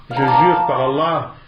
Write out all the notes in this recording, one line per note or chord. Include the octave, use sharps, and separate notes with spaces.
F5
A#5
A5
D6
A5